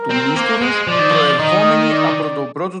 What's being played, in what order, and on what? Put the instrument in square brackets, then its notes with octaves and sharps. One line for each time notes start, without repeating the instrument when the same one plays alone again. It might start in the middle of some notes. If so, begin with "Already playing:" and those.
Already playing: [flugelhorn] A#4
[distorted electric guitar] C4
[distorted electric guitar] A#3 [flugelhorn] C5
[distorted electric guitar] G#3
[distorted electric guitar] F3 [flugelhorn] D5
[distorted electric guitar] D#3
F3
[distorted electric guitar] D#3 [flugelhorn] D#5
[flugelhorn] D5